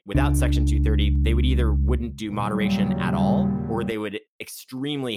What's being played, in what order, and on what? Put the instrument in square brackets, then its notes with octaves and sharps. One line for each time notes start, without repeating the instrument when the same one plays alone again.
[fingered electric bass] C#2 D4
[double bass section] D#2 A#2 C#3 F#3 G3